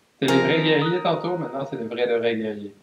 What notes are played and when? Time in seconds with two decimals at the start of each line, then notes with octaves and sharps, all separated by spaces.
0.28 F3 C4 A#4 G#5
0.82 D#6 F#6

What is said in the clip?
C'était les vrais guerriers tantôt, maintenant c'est les vrais de vrais guerriers.